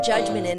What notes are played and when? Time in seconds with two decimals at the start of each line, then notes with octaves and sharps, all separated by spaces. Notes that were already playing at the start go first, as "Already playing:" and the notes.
Already playing: D5 F5
0.12 E3 A3 D4 G4
0.29 A2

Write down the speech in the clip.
judgment in